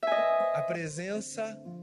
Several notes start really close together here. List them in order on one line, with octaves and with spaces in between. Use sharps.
E5 G#5 D#5